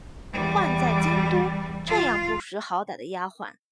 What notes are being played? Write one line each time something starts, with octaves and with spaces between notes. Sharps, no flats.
E2 G3
F4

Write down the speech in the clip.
换在京都，这样不识好歹的丫鬟